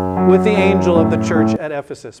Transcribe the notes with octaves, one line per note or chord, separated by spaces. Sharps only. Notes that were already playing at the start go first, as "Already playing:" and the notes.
Already playing: F#2
F#3
F#2
A2
A2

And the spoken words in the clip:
with the angel of the church at Ephesus.